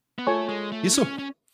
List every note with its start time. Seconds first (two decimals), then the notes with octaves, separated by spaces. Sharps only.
0.19 B3
0.27 A3 F4 A4 C#5 G#5 C#6
0.49 G#3
0.72 A3
0.94 C#4
1.18 C#4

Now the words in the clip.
Isso?